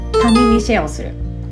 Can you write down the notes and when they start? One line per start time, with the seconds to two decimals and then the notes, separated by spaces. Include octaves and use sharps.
0.14 A4
0.21 C5
0.28 A5
0.35 G#4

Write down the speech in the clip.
他人にシェアをする。